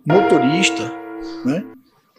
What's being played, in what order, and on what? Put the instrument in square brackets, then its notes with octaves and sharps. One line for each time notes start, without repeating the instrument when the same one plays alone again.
[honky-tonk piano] A2 A#4 F5